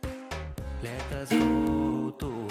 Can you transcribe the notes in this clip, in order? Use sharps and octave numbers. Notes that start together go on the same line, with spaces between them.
A#3 D#4